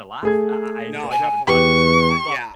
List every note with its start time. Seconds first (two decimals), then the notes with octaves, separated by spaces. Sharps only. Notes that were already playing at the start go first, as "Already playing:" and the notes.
0.23 A3 G#4 G#6
1.12 G#5
1.48 E2 G4 B4 C#6